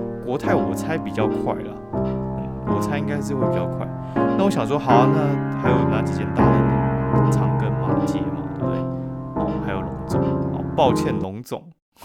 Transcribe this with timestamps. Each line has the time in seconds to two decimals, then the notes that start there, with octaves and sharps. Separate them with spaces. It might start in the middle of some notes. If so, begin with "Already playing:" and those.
Already playing: A#2 G3 A#3
0.44 G#2 G3 C#4 F4
1.19 A#2 G#3 D#4 G4
1.93 C2 C3 G3
2.67 G#2 F3 G#3
3.41 C3 F3 C4
4.16 A#2 G#3 C#4 F4
4.89 C#3 G#3 D#4 G4
5.64 F2 C#3 G3
6.38 C2 A#2 G#3 C#4
7.13 C2 C3 D#3 G#3
7.87 G2 D#3 G3 C#4 G4
8.61 C3 F3 C4
9.36 C2 C3 D#3 G#3
10.11 F2 C#3 G3 C4
10.85 F2 D#3 G#3